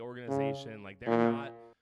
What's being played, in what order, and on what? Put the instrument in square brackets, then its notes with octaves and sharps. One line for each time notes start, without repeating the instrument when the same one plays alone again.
[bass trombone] C#3
A#2